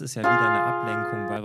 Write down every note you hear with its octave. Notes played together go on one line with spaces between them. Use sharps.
F4 G#4 F5